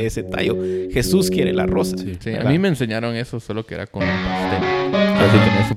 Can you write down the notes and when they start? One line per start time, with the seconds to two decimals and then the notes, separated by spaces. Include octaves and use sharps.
0.16 F#2
1.03 F#2
4.01 F#2 D5
4.61 C#3 F#4
4.93 G3 G#3 D5 D#5
5.15 C#4 A#4
5.35 A2 C#4 G#4 A4